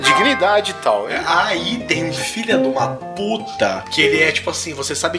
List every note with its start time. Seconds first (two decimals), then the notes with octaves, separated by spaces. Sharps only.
0.03 G4 E5 G5 C6
1.56 E2
1.80 D#5
1.94 C3
2.20 G#5
2.51 C4
2.79 C3
3.01 F3
3.40 G5
3.76 A5
4.02 G#4
4.14 F4